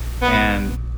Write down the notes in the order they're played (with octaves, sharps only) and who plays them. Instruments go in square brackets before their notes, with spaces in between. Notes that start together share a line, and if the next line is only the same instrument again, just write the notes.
[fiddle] B3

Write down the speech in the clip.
and